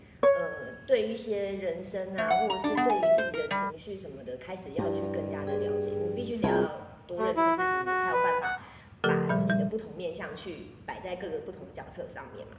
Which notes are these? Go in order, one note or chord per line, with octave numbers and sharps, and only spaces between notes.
C#5
A3
F#5
A#5
D4
B3
G#5
E5
C5
A#4
G3
G2 E4 G4
G#4 G5
C2 F4 F#4 G#4
A3
E4
F#4
F#4
B4
F#5
C#3 F3 A3 G4 A4
A#2 D#3 F3 G3
G3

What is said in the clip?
呃，对一些人生啊，或者是对于自己的情绪什么的，开始要去更加的了解。你必须得要多认识自己，你才有办法把自己的不同面向去摆在各个不同的角色上面嘛。